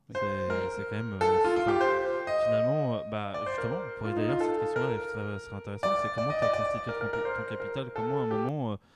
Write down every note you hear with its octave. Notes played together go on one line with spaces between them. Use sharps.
C5
A#4
A4
F4
F4
G4
C5
D#5
D5
C5
A#4
F4
D#4
F4
A4
A#4
D5
D5
D#5
D5
D5
A#4
A#4
A#4
C5
A#4
A4
G4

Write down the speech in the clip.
Oui. C'est Ouais. c'est quand même. euh, su- Enfin, finalement, euh, bah, justement, on pourrait d'ailleurs, cette question-là serait, serait intéressante c'est comment tu as constitué ton, capi- ton capital? Comment à un moment, euh,